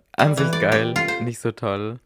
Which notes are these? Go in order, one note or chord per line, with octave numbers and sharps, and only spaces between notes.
G3
E3
D5
G4
F4
C5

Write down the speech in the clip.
An sich geil. Nicht so toll.